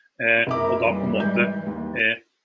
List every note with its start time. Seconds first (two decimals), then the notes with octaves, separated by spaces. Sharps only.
0.47 F#1 E4 A#4 E5 D6
0.81 E3 G3
1.16 G#2 G6
1.66 D#2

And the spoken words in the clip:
Eh, og da på en måte eh,